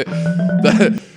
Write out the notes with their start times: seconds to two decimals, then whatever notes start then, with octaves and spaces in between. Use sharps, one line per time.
0.12 E3
0.26 F3
0.39 F#3
0.49 F3
0.59 G#3
0.68 A3